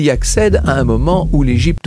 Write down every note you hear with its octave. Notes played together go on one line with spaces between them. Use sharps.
F1
D#2
D2
D#3
B1
F#1
D#3
E1
F#2
F1